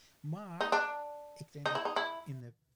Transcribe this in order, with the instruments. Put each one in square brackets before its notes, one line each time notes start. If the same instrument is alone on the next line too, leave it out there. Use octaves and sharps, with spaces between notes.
[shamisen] D#4
D4
D#4
E4
D#4
E4